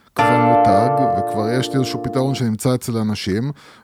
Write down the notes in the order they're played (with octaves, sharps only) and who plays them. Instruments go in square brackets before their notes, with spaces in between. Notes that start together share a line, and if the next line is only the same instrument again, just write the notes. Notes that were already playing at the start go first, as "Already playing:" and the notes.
[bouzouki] A#2 D4 A4 F5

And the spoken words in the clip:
כבר מותג, וכבר יש לי איזשהו פתרון שנמצא אצל אנשים,